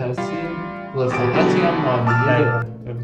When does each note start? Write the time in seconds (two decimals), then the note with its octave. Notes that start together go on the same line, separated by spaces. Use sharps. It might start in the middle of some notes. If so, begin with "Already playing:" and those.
0.17 G3 F4
1.10 G#1 B2 G4 D7
1.34 B2 D3 E3 F#3 G3
2.07 A5 D6 E6 F6 A6